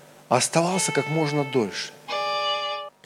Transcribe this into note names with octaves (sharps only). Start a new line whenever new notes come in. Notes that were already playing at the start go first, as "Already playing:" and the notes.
A4
G#4 D5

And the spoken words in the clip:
а оставался как можно дольше.